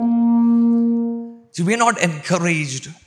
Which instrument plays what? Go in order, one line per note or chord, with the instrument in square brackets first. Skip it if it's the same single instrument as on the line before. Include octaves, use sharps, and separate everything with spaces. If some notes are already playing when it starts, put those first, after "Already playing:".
Already playing: [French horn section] A#3